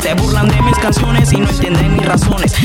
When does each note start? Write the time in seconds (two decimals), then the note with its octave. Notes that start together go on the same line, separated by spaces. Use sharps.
0.20 C3
0.60 B5
0.77 G#4
1.00 C#3
1.34 C#4
1.71 D#3
2.13 G2